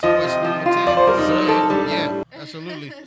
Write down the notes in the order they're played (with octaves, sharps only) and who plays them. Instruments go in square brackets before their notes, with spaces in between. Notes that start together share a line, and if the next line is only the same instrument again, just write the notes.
[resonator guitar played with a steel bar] F3 [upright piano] D#5
[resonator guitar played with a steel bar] C3
F3
F4
[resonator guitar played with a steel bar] F2 [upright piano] D5
[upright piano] C5
[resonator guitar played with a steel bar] G3 [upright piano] A#4
[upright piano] D#4
[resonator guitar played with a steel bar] A#2
A4
[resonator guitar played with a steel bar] G3 [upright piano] D4
[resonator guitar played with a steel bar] A2